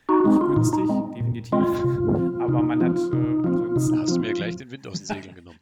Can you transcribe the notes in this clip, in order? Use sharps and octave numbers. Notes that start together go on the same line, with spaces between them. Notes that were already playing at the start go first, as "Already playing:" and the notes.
D#4 F#4
G#3 C4 D#4
F4
A#2 D#4
D#4
G#3 C4
A#2
G#3 C4 F4
C3
F3 C4
C3 D#4
F3 C4 F4
C3 D#4
F3 C4 F4
C3 D#4
F3 C4 F4
F3